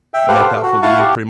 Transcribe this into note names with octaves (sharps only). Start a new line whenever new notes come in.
E5 G5
G4 A4 B4 C5 F5 F#5
A4
F#4
E4 F5 F#5 A5 C#6
G4